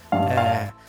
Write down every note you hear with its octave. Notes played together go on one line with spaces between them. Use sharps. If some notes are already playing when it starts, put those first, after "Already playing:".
G2 F5
F5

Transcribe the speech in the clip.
É,